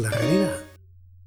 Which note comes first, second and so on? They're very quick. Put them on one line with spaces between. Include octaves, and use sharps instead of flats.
D5 C#5 D#4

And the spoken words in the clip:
la realidad,